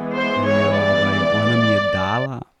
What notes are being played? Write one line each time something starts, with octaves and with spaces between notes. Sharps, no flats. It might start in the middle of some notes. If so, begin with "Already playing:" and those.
Already playing: E3 G#3 B3
C5
C#5
D5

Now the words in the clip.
I ovaj, ona mi je dala